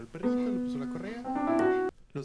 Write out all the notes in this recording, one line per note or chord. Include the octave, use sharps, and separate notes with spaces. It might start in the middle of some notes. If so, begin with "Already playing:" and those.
B3
C4
D4
E4
F#4